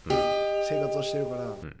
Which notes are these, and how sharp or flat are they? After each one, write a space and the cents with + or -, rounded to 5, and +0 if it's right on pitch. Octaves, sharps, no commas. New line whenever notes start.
G4 +25 D#5 -10